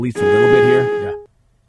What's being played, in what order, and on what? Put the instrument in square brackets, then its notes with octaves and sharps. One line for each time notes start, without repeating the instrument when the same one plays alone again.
[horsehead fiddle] G#4